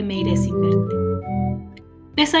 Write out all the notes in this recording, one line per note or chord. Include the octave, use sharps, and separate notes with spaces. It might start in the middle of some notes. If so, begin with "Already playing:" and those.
E2 B2 G3 E4
A2 E3 G3 G4
F#2 F#3 A4
E2 B2 G3 F#5